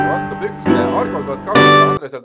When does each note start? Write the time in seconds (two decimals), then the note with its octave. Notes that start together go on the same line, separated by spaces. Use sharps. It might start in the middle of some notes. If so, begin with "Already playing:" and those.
Already playing: G2 D3 F#3 G5
0.66 G2 F#3 B3 E4
1.55 D3 G3 B3 F#4 D5